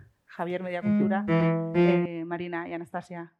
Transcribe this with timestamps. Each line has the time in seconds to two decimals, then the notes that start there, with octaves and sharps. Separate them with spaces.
0.82 G#3
1.29 E3
1.75 F3